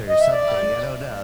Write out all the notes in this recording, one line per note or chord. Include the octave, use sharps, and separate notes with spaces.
D#5
E5
D5